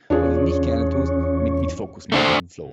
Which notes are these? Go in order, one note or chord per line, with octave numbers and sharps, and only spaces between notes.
E2 C#4 D4 F4 G#4 C#5
A3 D4 C5